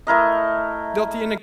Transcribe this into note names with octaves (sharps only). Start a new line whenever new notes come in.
A3 E4 A#4 D#5